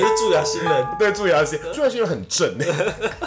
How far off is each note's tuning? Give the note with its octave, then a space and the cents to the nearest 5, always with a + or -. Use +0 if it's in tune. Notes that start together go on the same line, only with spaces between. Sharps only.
A4 +0 B5 +0
G#5 +0 D6 +25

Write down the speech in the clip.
们是蛀牙新人，对，蛀牙新，蛀牙新人很正哎，